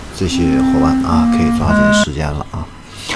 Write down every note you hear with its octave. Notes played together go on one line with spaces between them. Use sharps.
C4
A#3
G#3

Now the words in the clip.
这些伙伴啊，可以抓紧时间了啊。